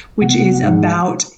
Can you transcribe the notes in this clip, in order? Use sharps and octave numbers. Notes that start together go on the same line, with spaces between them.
C3 B3 F#5
G#2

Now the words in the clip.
which is about